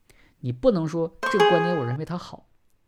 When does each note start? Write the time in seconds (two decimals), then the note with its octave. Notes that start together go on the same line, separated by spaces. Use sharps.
1.23 C5 C#6
1.40 G#4